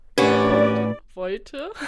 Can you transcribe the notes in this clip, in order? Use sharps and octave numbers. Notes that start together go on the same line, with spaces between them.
A2 C#4 D4 F#4 G4 A#4 B4 D5